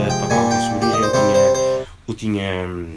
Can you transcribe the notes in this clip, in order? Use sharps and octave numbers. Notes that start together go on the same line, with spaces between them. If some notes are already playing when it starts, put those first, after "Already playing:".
Already playing: C3 F3 G#3
G5
A#2 G3 G#5
G5
G4
D#5
C5
C3 G3 C5
C5
C5